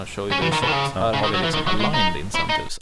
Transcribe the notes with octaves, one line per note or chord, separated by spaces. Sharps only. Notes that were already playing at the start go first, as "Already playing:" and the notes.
C#4
E3
D#3
B2
D#3
C#3
C#3
D#3
F#3
E3
D#3
F#3
G#3
D#4
E4
D#4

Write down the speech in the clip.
I'll show you the result. Ja. Här har vi liksom aligned incentives.